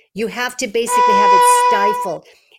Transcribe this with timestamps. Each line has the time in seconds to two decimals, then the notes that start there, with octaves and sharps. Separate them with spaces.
0.90 B4